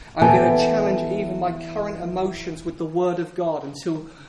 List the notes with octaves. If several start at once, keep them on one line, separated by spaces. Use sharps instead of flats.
E3 B3 G4 A4 G5 G#5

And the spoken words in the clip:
I'm going to challenge even my current emotions with the Word of God until